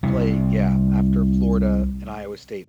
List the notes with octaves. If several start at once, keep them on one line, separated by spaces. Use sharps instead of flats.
C2 C3